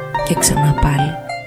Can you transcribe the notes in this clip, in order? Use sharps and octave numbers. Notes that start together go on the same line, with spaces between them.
A#5
D2 C3 F3 C4 A#5
A5
A#5
G5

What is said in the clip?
και ξανά πάλι